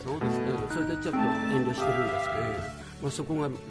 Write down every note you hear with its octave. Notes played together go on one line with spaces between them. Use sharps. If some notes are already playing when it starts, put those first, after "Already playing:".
B2 A3
D#4 F#6
A3 C4 A5
G4 E5 F5 D#6 B6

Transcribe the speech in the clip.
そうですか。ん、それでちょっと遠慮してるんですけど、ね。えまあ、そこが